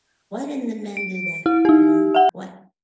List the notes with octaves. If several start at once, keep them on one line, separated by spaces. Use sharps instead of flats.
D7
E4
D#4 G4
E5 F#5